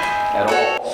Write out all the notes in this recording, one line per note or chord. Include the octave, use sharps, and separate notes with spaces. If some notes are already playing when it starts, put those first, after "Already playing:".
Already playing: E4 C5 D#5 G#5
F#4 A4 C#5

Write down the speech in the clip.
at all.